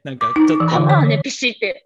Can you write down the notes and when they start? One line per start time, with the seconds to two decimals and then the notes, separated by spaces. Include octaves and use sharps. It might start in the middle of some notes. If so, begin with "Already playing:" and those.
0.21 D6
0.36 D#4
0.60 E3
0.76 D3
0.90 C#5